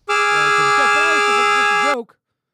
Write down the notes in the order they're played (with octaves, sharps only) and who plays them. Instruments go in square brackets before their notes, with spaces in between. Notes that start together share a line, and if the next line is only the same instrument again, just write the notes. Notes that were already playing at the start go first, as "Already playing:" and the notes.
[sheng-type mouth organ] G#4 D6 E6 F6